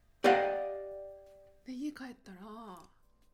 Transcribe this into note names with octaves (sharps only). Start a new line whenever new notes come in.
G4 D5 D#5 F5 F#5